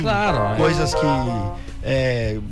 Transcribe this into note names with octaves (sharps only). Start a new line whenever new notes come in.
G#3 D4 F4 C5
F3
C4 D#4 A#4
F3